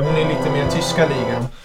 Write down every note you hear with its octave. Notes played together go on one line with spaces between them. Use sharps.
E2 C3 E3 F3 B5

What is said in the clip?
Hon är lite mer tyska ligan.